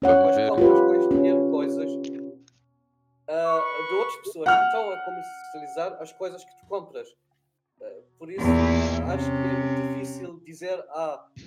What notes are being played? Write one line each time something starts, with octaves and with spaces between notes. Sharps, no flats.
C#4 C#5 F#5
F4 G4 B4
C#4
B4 C#6
F#5 F6
E2 A#2
C3 C#4